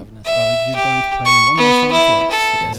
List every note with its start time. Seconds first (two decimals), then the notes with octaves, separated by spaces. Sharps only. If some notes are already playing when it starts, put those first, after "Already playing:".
0.25 E5
0.76 G4
1.25 C#6
1.57 B3
1.92 E4
2.31 A4